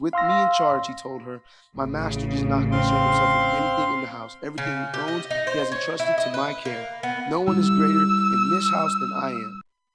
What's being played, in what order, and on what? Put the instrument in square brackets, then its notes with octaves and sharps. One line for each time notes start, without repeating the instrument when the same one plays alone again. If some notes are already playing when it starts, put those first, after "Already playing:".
[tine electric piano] F5 C6 E6 A#6
[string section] A1 C#3
[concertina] C4 F5 C6
[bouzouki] C#3
G4
D#5
D#4
C5
C#5
E4
D#5
B4
A#3
B3
[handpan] G3 E4 [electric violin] E6